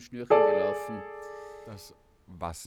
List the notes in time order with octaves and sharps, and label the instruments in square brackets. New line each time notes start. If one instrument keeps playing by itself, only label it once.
[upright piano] G#4 A4 D5